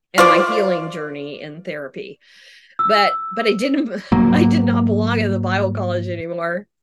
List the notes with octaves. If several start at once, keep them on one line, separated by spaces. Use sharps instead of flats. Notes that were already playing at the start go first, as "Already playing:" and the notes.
F4 C5 D5
E6
G#2 F#3 A#3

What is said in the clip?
and my healing journey in therapy. But but I didn't I did not belong at the Bible college anymore.